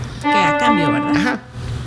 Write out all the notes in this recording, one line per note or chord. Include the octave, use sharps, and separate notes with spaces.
D4
D4